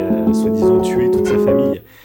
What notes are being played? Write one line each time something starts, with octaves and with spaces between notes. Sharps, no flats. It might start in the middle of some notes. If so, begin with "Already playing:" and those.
Already playing: F#3 E4 A4
A3
A3
A4
F#3
F#3
F#3
G#3
G#3
C#4